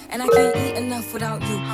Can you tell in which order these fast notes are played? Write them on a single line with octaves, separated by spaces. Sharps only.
G#4 A#4 C#5 F#5